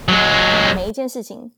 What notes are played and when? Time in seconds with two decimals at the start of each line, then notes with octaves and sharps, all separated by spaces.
0.08 F#3 G#3